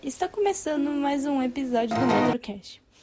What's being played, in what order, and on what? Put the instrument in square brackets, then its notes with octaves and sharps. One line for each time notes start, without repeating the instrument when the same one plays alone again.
[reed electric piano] E4
[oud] E2 A#2 [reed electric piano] F5
[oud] E2 D#3 B3 [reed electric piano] A5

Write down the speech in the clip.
Está começando mais um episódio do Metrocast.